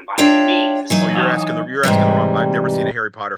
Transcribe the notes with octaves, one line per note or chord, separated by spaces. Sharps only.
D4 F4 C#5 E5 G5 A5
E3 F#3 D#4
G#2 C3 E3 G3